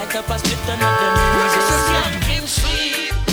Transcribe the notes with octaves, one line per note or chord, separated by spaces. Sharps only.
A4 C#5 G6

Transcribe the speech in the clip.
Light up a split, turn up the music. Young sweet.